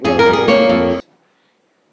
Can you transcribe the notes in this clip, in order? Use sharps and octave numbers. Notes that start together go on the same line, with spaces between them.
F2 G#4
A#4
G3
G#4
A#3 C#5
F2